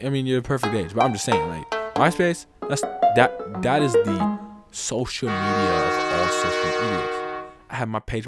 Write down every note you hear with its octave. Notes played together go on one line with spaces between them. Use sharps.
G#4
G5
A#4
A3
D3
G#4
F#5
F5
B4
A4
F#3
F4
A#4
E4
G#3
D#3 F#4